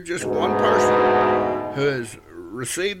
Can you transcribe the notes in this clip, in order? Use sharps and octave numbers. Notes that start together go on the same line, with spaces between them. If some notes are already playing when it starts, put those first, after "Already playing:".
D2 G#2 B2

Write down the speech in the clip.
just one person who has received